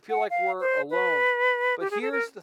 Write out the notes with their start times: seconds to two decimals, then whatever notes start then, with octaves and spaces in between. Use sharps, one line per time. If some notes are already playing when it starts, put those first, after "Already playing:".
0.10 F#5
0.30 F5
0.60 C5
0.90 B4
1.80 G4
1.91 G#4
2.01 A4
2.12 A#4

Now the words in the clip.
feel like we're alone. But here's the